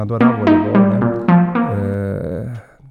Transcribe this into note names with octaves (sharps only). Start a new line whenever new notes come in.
A#3
D#4
G3
A#2
F3
A#3